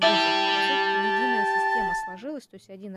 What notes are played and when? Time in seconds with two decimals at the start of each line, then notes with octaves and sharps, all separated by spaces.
0.02 E4 G4 D5 A5